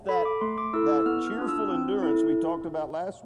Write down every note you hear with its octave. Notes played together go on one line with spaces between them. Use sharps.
A4 B5
D6
A3 C6
D6
E4 A4 E6
E6
B3 F6
F6
D4 F4
E6
C4
E4 A4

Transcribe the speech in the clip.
that, that cheerful endurance we talked about last